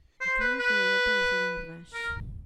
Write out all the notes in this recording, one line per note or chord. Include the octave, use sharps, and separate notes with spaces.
C5
B4
B4
A#4